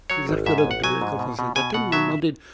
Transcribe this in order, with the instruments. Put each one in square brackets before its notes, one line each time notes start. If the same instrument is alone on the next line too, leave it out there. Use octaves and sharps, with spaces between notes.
[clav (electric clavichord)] F#3 C#5
G#1
G#2 E5
G#5
A1
F#5
F#3 G#5
G#2
B2
B2
B2 G#5
B2 F#5
F#3 E5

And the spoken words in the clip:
les archéologues de l'école française d'Athènes m'ont demandé